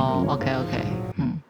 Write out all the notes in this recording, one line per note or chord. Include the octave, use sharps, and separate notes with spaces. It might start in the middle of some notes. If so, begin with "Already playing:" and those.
Already playing: C#2 B2
G#3 A#4
C#2 C#5
G#2 F5
F3
A#1
F#3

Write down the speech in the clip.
哦、OK OK，嗯，